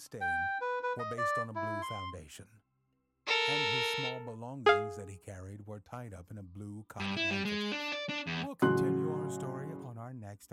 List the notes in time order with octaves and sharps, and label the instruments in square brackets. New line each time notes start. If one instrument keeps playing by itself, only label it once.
[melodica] G5
B4
B4
D#5
D5
E4
C6
[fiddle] A4 A#4
[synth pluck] G#4 F5
[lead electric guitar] G2
E4
G3
G#3
D4
D5
D4
E2
[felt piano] A1 C#3 F#3 F#4 C6 F#6